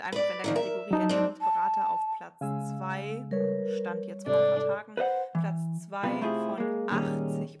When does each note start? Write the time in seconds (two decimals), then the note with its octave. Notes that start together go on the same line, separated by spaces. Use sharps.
0.12 B4 D5
0.44 D3 D#3 F3
0.56 A#4 E5
0.91 F#3 D#4 A5
1.09 C4 D4
1.41 A5
2.41 C#3 G#3 F5 G#5 E6
3.31 G3 A#4 B4 C#5
4.26 G#2 C3 D4 A4
4.97 B4 C5 D#5 F#5
5.35 E3
6.03 F#2 C3 B3 F4 B4
6.21 C3 A3 C4 E4 F4 G#4
6.58 G#3 A#3
6.91 A#2 D#3 G3 G#3 C#4